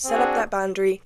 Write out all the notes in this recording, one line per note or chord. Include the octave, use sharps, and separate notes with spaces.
C4 D4 F#4 G#4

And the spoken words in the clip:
Set up that boundary.